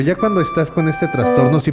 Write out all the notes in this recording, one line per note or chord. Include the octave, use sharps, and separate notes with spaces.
D6
G5
B3 D5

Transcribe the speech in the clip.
ya cuando estás con este trastorno sí